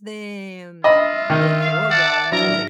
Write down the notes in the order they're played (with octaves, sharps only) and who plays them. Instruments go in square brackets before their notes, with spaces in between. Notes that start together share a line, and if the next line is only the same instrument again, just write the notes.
[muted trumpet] F4 [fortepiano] D#5 B5 [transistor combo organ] E5
[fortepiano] D#3 [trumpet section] A#3 D#4 D#5
[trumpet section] F5
[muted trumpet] D5 [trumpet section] F#5 A5
[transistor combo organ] F#3 D4 [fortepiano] E4 [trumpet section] A#4 [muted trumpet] A#5